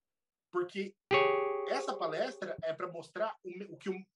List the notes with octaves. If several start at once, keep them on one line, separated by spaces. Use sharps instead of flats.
G4 G#4 C#5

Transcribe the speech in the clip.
Porque essa palestra é para mostrar o, o que o